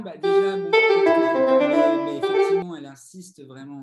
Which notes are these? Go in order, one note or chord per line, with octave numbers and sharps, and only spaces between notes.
G4
A4
G4
E4
E4
C4
C4
D4
E4
G4
A4
G4